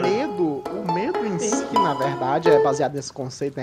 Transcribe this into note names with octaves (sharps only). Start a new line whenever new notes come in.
G#4
E3
A5
G#4
C#4
B5
F4
A4